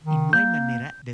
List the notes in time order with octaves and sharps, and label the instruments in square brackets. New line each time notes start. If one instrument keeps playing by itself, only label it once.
[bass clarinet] D#3
[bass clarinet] A#3 [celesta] G6